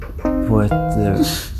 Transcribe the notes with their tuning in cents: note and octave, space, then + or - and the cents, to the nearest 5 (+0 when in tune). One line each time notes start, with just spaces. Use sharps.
C4 +0 D#4 -20
D#3 +40 B4 +40 F5 +0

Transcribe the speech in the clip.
på ett, eh,